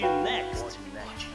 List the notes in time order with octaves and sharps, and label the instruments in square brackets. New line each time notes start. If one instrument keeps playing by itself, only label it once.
[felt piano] F#4 B4 F5 G5